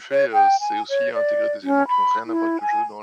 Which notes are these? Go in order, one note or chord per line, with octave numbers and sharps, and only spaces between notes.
C#5
G5
G#5
C#5
D5
C#4
B5
E4
G#5